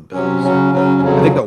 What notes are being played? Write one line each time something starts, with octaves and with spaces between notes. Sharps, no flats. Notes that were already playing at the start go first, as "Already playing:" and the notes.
C3 F#3 C#4
C#3 F#3 C#4
C#3 F#3 C#4
F2 C#3 F#3